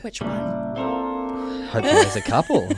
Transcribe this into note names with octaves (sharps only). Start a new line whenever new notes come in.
A#2 C#3 G3 D4 E4 A#4
A#3 C4 F4 A4 A#4
F#4 D5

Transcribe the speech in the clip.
Which one? Hopefully, there's a couple.